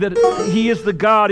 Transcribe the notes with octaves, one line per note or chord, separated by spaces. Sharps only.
A#4
F#4
D#4
A4